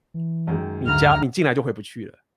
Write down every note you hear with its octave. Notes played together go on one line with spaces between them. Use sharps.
E3
F#2 D#3 G#3 G5
D2 G#2 A#5 F6